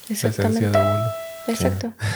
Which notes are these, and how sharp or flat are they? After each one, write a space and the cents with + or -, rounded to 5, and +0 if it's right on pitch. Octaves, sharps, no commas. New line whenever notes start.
E5 -5